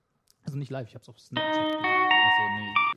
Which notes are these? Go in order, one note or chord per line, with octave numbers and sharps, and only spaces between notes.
D#4
F#4
A#5
D6